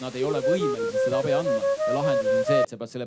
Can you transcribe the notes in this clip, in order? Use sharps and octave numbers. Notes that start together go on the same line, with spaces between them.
G4
G#4
A#4
C5
G#4
A#4
C5
C#5
A#4
C5
C#5
C#5
D#5
C#5
C5
D#5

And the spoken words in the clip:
nad ei ole võimelised seda abi andma ja lahendus on see, et sa pead selle